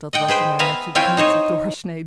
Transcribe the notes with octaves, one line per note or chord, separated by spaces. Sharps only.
D#5 F#5 G5
G#4 B4 C5 G5
B3 E5 F5 G#5 A#5
C4 E4 F4 C#5 G5 G#5
D#4 C5 C#5 D#5